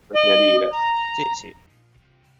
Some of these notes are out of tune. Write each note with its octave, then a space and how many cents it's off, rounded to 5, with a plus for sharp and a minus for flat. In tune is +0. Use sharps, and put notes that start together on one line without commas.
D#5 -35
A#5 -5